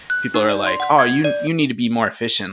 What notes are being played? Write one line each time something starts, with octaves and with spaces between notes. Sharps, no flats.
F#6
D#4
D5
C6
F#5
G#6
D5